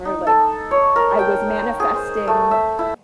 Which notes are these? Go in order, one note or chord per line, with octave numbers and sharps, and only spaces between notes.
D#4
A4
C#5
A#4
G5
G#4
C5
A3
E5
E4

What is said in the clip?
or like I was manifesting